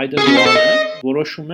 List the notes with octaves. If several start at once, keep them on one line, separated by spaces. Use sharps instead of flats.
G#4
C#4
C5
A4
D#5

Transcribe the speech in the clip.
Այդեն Դոանը որոշում